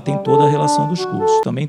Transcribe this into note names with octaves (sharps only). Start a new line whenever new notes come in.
G3
A4
D4
F#4
A4